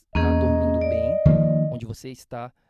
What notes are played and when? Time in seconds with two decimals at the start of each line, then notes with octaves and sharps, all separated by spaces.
0.15 E2 A#3 C#4 G#4 D#5
0.81 D5
1.25 D#3 F3 A#3